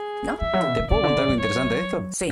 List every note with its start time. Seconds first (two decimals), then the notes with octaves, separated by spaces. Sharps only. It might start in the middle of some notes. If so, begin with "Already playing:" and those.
Already playing: G#4
0.41 E3 E5
0.53 F#3
0.66 B2
0.79 C#3
0.91 C#3 D5
1.03 D3
1.16 C#3
1.28 F#3
1.41 C#5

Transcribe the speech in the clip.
¿no? ¿Te puedo contar algo interesante de esto? Sí.